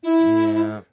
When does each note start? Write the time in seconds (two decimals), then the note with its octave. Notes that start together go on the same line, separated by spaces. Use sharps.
0.03 E4